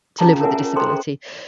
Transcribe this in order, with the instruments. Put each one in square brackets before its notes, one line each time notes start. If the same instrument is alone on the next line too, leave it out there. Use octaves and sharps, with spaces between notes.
[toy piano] C#4 F4 G#4 F5 A5 A#5
A#4 C#5 E5 F#5 G#5 A#5
G#4 A4 C5 G5 A#5 C6